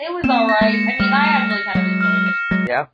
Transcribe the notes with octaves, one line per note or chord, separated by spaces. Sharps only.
A#3 C4 E7
A#6
G#3 A#3
C#7
G3 A3 F6
E7
A#6
F#3 G#3 C#7
F6
E7
F#3 G#3 A#6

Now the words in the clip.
it was all right. I mean, I actually kind of enjoyed it. Yeah.